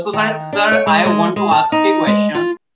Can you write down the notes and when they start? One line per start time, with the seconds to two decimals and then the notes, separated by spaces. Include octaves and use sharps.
0.13 D#3
0.53 D4
0.72 C#5
0.87 G#3
1.06 G#3
1.36 G#3
1.51 A5
1.72 D#4
2.07 G#3
2.35 F4